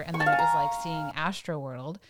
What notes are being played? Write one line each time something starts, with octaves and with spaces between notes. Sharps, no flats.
C#6
A5
F5
G#5
A#5